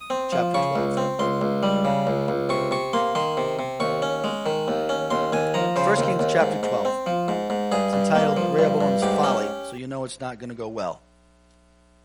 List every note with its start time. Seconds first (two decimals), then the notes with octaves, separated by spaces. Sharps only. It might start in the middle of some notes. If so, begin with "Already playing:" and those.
Already playing: D#6
0.10 C4
0.33 F3
0.54 C#3 C#6
0.76 C#2
0.97 C4
1.19 C#2 C6
1.41 C#2
1.63 G3
1.85 C#3
2.07 C#2
2.28 C#2
2.49 C3 C#6
2.71 C3 C#6
2.93 A#3 C6
3.15 D#3 C6
3.37 C3
3.59 C3
3.80 D#2 C#6
4.02 C#4
4.24 G#3
4.46 D#3
4.68 D#2
4.89 C#4
5.10 D#2 C6
5.33 D#2 G#5
5.54 F3 A#5
5.76 C#3 C5
5.98 D#2
6.19 D#2
6.41 G#2
6.63 G#2
6.85 C4
7.06 F3
7.28 G#2
7.50 G#2
7.72 G2 G#4
7.93 G2
8.15 A#3
8.37 F3
8.59 G2
8.81 G2
9.02 G#2 G4
9.24 C#4